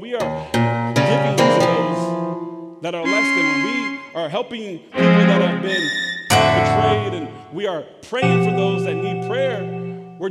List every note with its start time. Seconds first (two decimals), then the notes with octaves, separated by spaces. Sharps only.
0.20 D#2
0.54 A#2
0.96 C#3 G3 C#4
1.37 D3 E3 G#3 A#3 C4
1.60 E3 F3
3.04 C#4 C6
4.94 F3 G#3 C4
5.68 A6 A#6
6.30 F2 A2 D3 F#4 E5
8.22 B2 F3 G4 F#5 E7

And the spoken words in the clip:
we are giving to those that are less than, when we are helping people that have been betrayed and we are praying for those that need prayer, we're